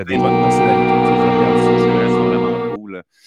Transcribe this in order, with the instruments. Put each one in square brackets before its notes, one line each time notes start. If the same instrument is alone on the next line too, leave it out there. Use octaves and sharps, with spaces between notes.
[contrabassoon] B1 [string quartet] B2 A#3 [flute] G5